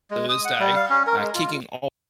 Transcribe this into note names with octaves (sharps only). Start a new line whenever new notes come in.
G#3
D#6
F#5
G3
F5
C#4
A#4
G#3
F4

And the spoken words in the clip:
Thursday, uh, kicking off